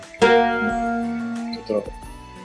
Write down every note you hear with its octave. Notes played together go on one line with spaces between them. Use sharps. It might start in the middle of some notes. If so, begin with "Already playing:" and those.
A#3 F#4 A#4